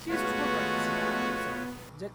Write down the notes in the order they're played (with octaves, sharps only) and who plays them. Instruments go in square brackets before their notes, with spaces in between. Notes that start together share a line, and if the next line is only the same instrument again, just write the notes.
[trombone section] G#3 A3 [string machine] B3 [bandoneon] F4 B4 C#5 [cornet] F#4